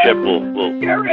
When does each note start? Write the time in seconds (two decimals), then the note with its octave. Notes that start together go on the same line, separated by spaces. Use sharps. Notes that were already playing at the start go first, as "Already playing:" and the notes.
0.04 G3 F4
0.23 C4
0.42 C4
0.62 C4
0.81 C3 F4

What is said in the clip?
ship will will Garrett.